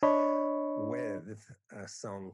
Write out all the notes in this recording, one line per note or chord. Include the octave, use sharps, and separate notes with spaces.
D4 C#5 D#5 B5 C#6